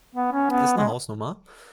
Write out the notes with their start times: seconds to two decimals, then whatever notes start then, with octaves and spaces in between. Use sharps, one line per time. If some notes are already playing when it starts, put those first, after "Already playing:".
0.15 B3
0.32 C#4
0.50 B3
0.77 G#3